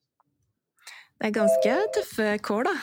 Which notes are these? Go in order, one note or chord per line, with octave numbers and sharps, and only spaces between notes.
E5
C5
D#5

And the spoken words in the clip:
Det er ganske tøffe kår, da.